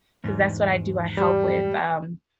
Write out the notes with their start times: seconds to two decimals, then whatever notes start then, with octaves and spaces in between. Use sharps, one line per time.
0.24 E2 G#2
1.17 G3